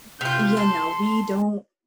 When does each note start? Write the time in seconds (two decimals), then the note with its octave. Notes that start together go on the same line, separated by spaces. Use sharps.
0.21 C3 F4 G6
0.57 A4 C6